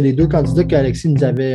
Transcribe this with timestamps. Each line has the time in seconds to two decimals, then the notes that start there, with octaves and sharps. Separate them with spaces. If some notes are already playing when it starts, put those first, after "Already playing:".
0.19 A#1 D3
0.44 D1 A#1 E3 C4
1.16 C3 D#3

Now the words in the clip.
les deux candidats qu'Alexis nous avait